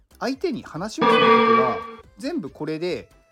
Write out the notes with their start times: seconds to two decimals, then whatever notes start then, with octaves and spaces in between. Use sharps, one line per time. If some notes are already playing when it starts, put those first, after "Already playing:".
1.01 A3
1.11 B4
1.21 A3